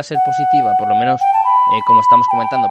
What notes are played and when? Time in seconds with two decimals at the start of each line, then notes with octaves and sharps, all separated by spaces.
0.15 F#5
1.21 G5
1.33 A5
1.44 B5
2.27 A5
2.31 G5